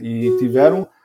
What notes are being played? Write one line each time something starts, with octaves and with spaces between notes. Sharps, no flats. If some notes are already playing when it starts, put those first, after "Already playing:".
F#4
G4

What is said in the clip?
E tiveram